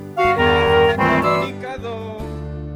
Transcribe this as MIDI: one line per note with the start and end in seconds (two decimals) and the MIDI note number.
0.17 0.30 66
0.17 0.30 77
0.37 0.91 40
0.37 0.91 51
0.37 0.91 70
0.98 1.19 37
0.98 1.19 51
0.98 1.19 52
0.98 1.19 55
0.98 1.19 57
0.98 1.19 60
1.23 1.40 52
1.23 1.40 57
1.23 1.40 66
1.23 1.40 74
1.23 1.40 84
1.23 1.40 88